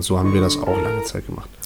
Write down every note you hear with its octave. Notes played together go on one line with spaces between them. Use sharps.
D3 D#5 C#6
E4 A4 A#4 A5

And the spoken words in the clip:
So haben wir das auch lange Zeit gemacht.